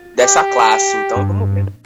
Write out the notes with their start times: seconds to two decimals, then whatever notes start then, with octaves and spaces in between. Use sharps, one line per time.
0.22 G4
1.16 G2